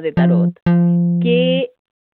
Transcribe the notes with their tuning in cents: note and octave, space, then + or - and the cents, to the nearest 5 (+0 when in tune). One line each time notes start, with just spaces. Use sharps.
F3 -5
F3 -15